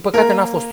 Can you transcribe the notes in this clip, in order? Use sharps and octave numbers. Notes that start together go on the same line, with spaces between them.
A#3 A#4